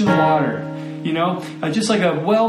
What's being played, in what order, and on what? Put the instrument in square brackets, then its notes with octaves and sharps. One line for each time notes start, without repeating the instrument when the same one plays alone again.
[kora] D#3 C#4 A#4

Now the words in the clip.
in water, you know, uh, just like a well